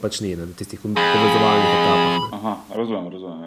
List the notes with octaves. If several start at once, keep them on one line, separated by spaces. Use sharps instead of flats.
F2 G#4 B5